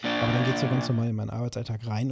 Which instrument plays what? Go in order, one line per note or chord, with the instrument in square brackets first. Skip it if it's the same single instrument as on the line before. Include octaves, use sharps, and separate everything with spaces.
[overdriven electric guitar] A#2 D4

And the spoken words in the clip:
aber dann geht es ja ganz normal in meinen Arbeitsalltag rein.